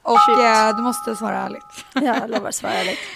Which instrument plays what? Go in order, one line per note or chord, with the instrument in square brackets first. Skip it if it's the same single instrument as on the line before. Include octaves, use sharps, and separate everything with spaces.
[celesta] G#5 D#6 E6